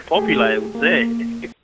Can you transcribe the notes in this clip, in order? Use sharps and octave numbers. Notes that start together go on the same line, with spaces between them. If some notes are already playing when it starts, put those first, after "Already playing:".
A3 G4 G#4
A#3